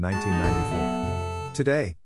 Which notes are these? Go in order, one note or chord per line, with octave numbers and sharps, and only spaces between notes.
G#3 F#4 A5
B2 D#4 D#6
D1 G#1 D3 A4
F#3 G3 B3 E5 F#5
F2 C3